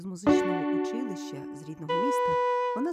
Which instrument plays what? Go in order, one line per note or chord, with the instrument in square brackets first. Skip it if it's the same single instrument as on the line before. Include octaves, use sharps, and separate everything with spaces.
[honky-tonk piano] D4 F#4
[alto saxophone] B4